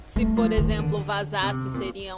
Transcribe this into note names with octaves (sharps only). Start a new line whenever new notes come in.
A3
F3
D#3
D3
C3
A#2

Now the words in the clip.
se, por exemplo, vazasse seria